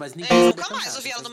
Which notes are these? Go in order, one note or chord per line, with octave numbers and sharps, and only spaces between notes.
F3 A#3 F4